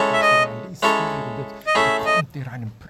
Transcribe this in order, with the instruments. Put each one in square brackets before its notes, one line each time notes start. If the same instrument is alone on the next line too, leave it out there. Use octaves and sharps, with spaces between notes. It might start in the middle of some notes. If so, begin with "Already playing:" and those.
Already playing: [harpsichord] G#3 C#4 E4 A4 C#5
[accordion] E5
D#5
[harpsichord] G#3 C#4 E4 A4 C#5
[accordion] D#5
[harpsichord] A3 C#4 E4 G#4 [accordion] E5
[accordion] D#5